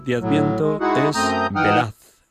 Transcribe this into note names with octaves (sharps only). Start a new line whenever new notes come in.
A2 F#3
G#3
G#3 D#4 E4 F#4 G#4 F#5
F#2 A3 C4 A#5 D#6 G6
E3 D#4 F#5 G5 D#6 F6